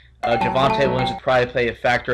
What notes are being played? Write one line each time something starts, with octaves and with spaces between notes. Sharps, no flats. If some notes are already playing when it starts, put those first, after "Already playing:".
F#5
G5
F#3 A5
A3
A5
F#3
G5